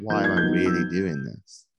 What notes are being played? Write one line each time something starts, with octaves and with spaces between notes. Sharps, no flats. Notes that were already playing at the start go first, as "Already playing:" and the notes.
F3 A#3 D#4 G6
G#6
G6
F#3 B3 D#4
E6